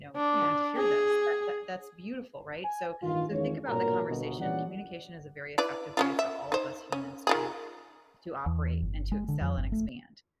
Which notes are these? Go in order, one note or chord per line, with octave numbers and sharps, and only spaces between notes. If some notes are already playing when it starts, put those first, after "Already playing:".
D4
G#4
G#5
A1 G2 D#3 F4
E2 D#3 G#3 C#4 C#5
B1 G2 A#2 F#3 A#4 A#5
G1 B2
A#2 E3 G3 C#4 D5 F#5
E4 B4 D5
C#4 E4 F4
E5
D#4 C5
C#4
D#3 F4 G#4
E2
G1
G#3
D3
F2
G1
A3